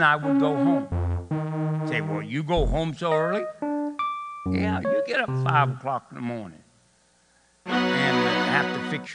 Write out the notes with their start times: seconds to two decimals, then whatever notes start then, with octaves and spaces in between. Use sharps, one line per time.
0.23 C#4
0.92 F2
1.31 D#3
2.57 F1
3.12 D#5
3.62 D4
3.99 D6
4.46 F#2
4.85 C#5
5.28 C3
7.68 F#3 B3 D#4 B4 F#5